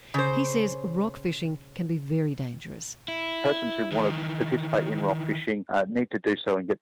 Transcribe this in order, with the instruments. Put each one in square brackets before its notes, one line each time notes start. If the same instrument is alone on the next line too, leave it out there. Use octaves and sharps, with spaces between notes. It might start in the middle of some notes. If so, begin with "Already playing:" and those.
[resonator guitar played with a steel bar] C#3 C5
[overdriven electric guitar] E4
D#3 E3